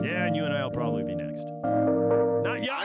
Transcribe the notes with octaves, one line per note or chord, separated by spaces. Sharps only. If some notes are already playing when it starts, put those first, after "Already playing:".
Already playing: A2 F3 A3 D4 D5 F5
D#3 A#3 D4
A2 F3 C4 D#4 D5 F5
A#4 D5
A#4 D5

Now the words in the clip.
Yeah, and you and I will probably be next. Not Yak.